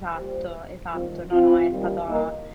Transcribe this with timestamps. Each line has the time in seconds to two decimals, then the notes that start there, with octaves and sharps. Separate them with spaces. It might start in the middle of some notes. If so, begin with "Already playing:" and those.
0.16 A#2 G3 G4 C5
0.92 D#2 D#3 G3 C4 F4
1.30 C4 F4
1.69 D#2 D#3 G3
2.07 A#3 D#4